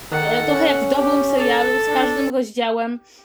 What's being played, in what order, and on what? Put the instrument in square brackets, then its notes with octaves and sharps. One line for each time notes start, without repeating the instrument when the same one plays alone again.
[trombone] D#3 [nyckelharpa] A4 F#5
[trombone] C#4
[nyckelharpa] G4
A4
[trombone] D4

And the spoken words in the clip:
e, trochę jak w dobrym serialu, z każdym rozdziałem